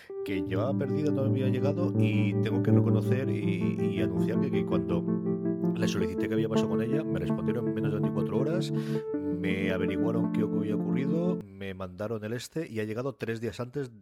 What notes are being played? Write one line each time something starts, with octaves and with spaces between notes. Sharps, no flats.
G4
D4
A2
G3
G4
D4
A2
G3
G4
D4
A2
G3
G4
D4
A2
G3
G4
E4
F3
A3
G4
E4
F3
A3
G4
E4
F3
A3
G4
E4
F3
A3
A4
E4
D3
A3
A4
E4
D3
A3
A4
E4
D3
A3
A4
E4
D3
A3
A4
D4
F3
A3
A4
D4
F3
A3
A4
D4
F3
A3
A4